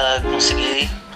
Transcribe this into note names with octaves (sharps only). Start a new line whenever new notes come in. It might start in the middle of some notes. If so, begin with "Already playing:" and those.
D4 F4 G#4